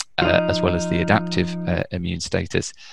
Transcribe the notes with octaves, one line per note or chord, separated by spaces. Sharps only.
F3 D#4